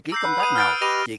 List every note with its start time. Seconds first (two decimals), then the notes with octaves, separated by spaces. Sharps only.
0.12 A#5 D6 E6 G6 C7
0.24 B4 F#5
0.40 D#6 D#7
0.56 F6 A6 D7
0.82 G4 B4 D#5 A#6 D#7 F7